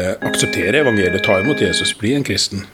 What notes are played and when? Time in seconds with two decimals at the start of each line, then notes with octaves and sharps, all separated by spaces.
0.22 G#3 C4 G#6
0.42 D7
0.62 G#6
0.82 G#6
1.03 G#3 D7
1.24 D7
1.45 G#3 C4 G#6
1.65 G#6